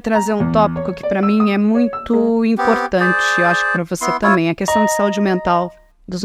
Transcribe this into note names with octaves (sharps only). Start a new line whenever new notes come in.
A#5
E2
C#5
D5
E6
D#6
C#5
E6
G#3
B3 C4 G4
G#4 C5 D5
B3 E4 C6
E4 F4 C#5
D#5 A#5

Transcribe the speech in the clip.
trazer um tópico que para mim é muito importante, eu acho que para você também, a questão de saúde mental dos